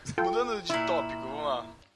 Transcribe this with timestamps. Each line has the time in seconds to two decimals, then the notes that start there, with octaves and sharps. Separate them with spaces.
0.18 F4 A4 G5
0.70 A#2 E4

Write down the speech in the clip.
Mudando de tópico, vamos lá.